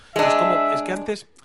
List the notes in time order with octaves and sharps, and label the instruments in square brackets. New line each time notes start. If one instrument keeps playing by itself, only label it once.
[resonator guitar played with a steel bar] G#3 D4 [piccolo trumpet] E5